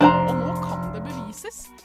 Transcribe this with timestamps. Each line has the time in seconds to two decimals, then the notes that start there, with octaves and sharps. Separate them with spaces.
0.01 F1 D4 C5 A#5 C6